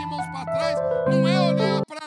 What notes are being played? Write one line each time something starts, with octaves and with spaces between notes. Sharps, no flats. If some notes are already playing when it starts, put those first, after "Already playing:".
Already playing: F#2 E3 D4 A5 B5
F#5
E5
D5
C5
B4
D3 G3 C4 C5
D5
A4
G4